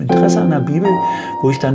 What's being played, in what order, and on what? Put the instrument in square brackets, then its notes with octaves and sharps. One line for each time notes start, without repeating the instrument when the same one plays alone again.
[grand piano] F3 C4 F4 A4 C5 [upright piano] G5
[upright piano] A#5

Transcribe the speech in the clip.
Interesse an der Bibel, wo ich dann